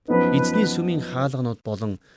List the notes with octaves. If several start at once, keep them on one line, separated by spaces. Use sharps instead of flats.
F#2 F3 B3 D#4 B4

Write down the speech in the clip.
эзний сүмийн хаалганууд болон